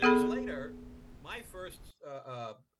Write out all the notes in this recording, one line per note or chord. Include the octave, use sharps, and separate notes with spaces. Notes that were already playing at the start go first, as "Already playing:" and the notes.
B3 G#4 A4 B5